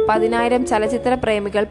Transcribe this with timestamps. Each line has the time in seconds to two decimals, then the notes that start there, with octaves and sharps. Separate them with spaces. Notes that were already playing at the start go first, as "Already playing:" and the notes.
Already playing: A4
0.15 F4
0.39 C#5
0.62 F4
0.86 C#5